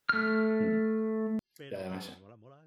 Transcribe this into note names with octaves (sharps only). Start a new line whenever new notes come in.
A3 F6